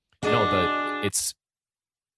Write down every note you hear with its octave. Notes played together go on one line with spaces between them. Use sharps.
D4 F#4 G#4 D#5